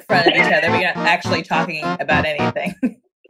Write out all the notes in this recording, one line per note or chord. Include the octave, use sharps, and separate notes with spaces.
C#3 A3 C4
F3 A#3 D#4 F#4 A4
A2 A3 C4 F#4 A4
F3 A#3 D#4
A2 F#3 C4
F3 A#3 C#4
F3 C4 F4
F2 C3 D#3 F#3 C4
A#2 F3 A#3 D#4 F#4